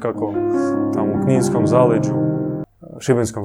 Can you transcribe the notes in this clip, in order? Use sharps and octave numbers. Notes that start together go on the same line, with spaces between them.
G#2
F4
C#4
G#2
G3
G3
C#2
D#3
C3
C3
D#3
D#3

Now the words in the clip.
kako tamo u Kninskom zaleđu, Šibenskom